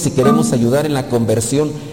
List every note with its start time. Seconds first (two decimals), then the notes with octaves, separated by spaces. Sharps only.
0.23 G#3 A#3 D6